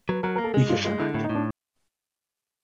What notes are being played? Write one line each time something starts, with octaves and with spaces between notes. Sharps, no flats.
F#3 B4
F#3 A#4
A#3 A#4
A4
G#3 G#4
G2 F4
G#3 F4
D3 E4
A2 E4
D#4
A2
D4